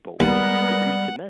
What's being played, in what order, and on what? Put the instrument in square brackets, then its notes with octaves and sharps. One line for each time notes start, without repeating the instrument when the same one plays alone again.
[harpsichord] D#2 [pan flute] G3 [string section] G#3 B3 A#4 [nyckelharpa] F#5